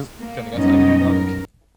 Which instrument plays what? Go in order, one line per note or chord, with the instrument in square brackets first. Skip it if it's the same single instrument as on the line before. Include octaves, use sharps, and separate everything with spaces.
[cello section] A#3
F#2 G3 B3 C#4 D#4 D#5
A#4